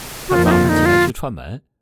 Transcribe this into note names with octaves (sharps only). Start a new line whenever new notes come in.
F#4
F2 D3 F3 A#3 F4
D#4
F4
D#4
F4